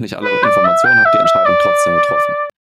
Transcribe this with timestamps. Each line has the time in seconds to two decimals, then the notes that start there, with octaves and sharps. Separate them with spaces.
0.24 B4
0.44 D5
0.65 E5
0.85 G5
1.05 E5
1.25 E5
1.45 D5